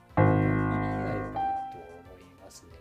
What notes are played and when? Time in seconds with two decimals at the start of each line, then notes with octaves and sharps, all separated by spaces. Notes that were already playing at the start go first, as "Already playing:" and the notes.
0.17 G#1
1.36 G5